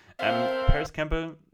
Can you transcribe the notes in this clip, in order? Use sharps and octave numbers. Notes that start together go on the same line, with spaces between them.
C4 A4 A#4 C5 E5 F5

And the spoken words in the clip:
Ähm, Paris Campbell